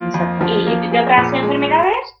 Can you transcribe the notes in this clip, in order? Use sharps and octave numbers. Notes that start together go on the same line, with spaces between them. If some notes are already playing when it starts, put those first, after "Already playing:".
Already playing: F3 A#3 F4
F2
F3
A#3
G#4
A#2
G#3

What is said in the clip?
Exactamente. Y de otras enfermedades,